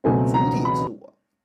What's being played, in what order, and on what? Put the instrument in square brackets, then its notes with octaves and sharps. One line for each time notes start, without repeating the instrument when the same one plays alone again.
[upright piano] C#2 B2 F#3 A3 C4 G#5
A#5
B5